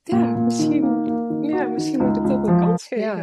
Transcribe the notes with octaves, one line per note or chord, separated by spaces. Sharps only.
A#2
A#2
D#3
A#3
A#3
D#3
F#4
D#3
C#2
C#2
F3